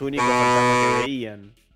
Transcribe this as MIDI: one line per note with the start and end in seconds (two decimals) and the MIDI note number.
0.18 1.04 47